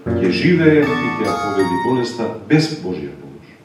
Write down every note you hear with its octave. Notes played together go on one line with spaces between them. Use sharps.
F#2 A#2
E2 D3 A5 C#6
G#4 F5 C#6
A#5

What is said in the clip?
ќе живее и ја победи болеста без Божја помощ.